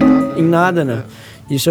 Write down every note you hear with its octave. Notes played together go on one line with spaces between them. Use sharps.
A3 C4 D#4 C#5 D#6 B6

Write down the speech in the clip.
nada. Em nada, né? Isso